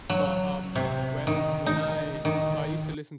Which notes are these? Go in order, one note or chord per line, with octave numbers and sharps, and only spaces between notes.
F#3
C3
D#3
D#4
D#3